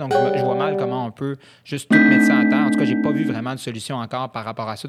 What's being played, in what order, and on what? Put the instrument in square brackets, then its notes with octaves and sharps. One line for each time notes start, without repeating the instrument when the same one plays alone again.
[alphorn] G3 [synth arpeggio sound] G#4 C#5 [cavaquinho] F#5 G5
[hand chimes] A3 C4 D4 D#4 G6 B6